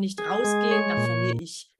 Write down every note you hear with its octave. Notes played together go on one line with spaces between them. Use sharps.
G#4
G#3
C#5
A#2